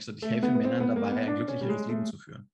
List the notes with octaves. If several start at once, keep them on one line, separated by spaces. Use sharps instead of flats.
A3
B3
B3
C4
B3
A#3
B3
D4
C#4
G3
G#3
A3